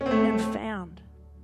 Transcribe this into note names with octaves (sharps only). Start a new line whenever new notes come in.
C#4
C4
A3